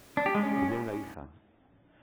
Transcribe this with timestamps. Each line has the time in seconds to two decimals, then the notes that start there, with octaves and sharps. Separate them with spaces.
0.17 D4
0.26 G4
0.35 G#3
0.43 C#4